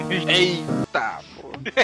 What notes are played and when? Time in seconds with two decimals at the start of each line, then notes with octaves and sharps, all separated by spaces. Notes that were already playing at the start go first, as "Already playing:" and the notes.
Already playing: D#3 A#3 D#4
0.68 C3 G3 A#3 D#4